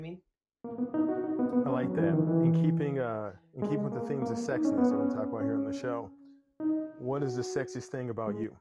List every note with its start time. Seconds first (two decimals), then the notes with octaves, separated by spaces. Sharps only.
0.64 A#3
0.78 B3
0.94 D#4
1.09 F#4
1.24 D#4
1.39 B3
1.53 B3
1.69 C#4
1.83 F#3
1.98 E3
2.13 D#3
2.27 E3
3.62 G#3
3.92 A#3
4.22 A#3
4.52 D#4
4.65 C#4
4.78 B3
4.91 C#4
5.40 C#4
6.60 D#4
7.19 F#4
8.27 G#3